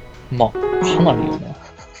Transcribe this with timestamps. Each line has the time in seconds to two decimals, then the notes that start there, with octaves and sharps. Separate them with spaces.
0.55 F#4
0.63 G#4
0.73 F#4
0.81 F#3
0.90 D#3
1.19 D#3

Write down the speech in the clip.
まあ、かなりよね。